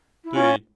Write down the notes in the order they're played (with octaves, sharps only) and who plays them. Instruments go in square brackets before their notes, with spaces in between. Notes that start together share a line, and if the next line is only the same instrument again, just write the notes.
[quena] E4
[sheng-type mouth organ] C#4 [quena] F4